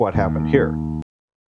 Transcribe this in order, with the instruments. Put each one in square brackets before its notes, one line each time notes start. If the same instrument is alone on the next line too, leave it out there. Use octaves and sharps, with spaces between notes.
[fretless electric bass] D#2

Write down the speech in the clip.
what happened here.